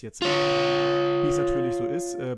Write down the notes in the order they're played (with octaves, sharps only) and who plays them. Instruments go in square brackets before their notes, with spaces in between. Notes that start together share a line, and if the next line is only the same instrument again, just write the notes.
[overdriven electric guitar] F4 C#5